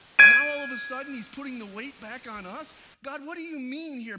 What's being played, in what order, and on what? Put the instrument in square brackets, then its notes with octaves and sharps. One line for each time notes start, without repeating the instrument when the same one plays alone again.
[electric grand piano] G#6 D7 D#7